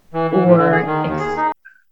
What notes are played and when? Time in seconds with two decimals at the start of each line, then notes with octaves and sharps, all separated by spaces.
0.14 E3
0.30 E3
0.45 A2
0.58 D3
0.72 G#4
0.86 D#3
1.06 D#2
1.20 G#4
1.37 D#4